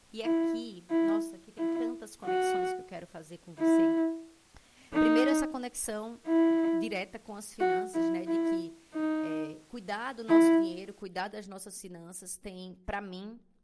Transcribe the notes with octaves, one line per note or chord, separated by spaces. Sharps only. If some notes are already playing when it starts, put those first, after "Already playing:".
E4
E4
E4
F#4
E4
D#4
E4
F#4
E4
E4
D#4
E4